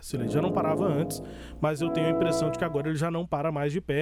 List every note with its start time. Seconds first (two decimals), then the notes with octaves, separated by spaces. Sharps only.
0.12 G#1 A#2 D3 E3 F3 G#3
1.79 B1 B3 C#4 E4